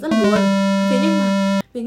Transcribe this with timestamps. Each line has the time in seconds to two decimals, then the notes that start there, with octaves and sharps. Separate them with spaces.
0.11 A3
0.24 G#3
0.36 G3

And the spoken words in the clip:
rất là buồn. Thế nhưng mà mình